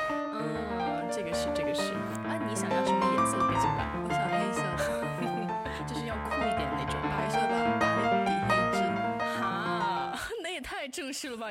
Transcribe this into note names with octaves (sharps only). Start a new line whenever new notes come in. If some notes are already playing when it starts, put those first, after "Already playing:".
Already playing: D#5
D4
D4
D#3
D#2
A#3
G5
D4 F5
A#3
D5
A#3
D#2 D5
D4
D5
D4
G3 D#5
A2
A2
A2
A2
G3
C4 A5
G3 A#5
C4 C6
A2 D6
C4
D6
A1
A#5
D3 A5
D2
F3
D3 F5
F3 F5
D#5
A#3
D3 D#5
D2
D5
A#3
D3 D#5
F3
G5
F3
A3 A5
D2
D3
D3
D2
A3
D#5
A3 F5
D2
D3
D2
D3
A3
A#3 G5
A#3
F5
A2
A2 D#5
A#3
F5
G3
G3 G5
A#1
D#5
A#3
G3 F5
A2
F5
A#3
A#3 D#5
A#2
D6
F3
F3 C6
F3 A#5
G5